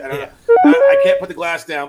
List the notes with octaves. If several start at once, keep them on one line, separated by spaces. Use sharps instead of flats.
A#4
F#5
D4
B4
C#5